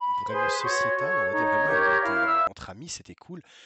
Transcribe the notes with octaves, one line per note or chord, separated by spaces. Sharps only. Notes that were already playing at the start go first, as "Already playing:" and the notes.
Already playing: B5
G#4 B4 C5 C6
F#4 C#5 C#6
A4 C#5
D#4 C#5 C#6
G4 A#4
E4 F5 F6
E5 E6